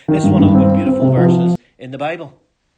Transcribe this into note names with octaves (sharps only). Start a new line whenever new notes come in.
D#3
G2
G2
C4
C4
C4
C3
F3